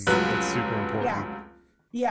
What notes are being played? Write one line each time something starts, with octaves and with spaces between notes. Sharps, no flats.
F1 C#2 F#3 B4 F#6